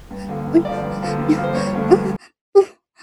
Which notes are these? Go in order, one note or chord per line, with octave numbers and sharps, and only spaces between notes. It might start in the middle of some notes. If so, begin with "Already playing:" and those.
G2
D3 F3 A#3
G2
D3 F3 A#3 D5
G2
D3 F3 A#3
G2
D3 F3 A#3
C5
G2 C#5
D3 F3 A3 D4
G2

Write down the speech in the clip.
：“哎呀呀，不，